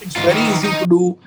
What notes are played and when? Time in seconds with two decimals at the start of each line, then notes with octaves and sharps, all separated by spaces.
0.16 G#2 F4
0.29 D#3 E3
0.64 D#4 D#5